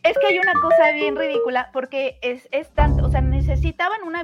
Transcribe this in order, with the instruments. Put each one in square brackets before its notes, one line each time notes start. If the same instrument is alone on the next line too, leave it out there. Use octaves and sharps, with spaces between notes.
[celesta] C#5
C#7
A6
D6
E5
C7
G#4
C#5
A#4
[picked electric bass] G#1 C#2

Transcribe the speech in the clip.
es que hay una cosa bien ridícula, porque es, es tanto, o sea, necesitaban una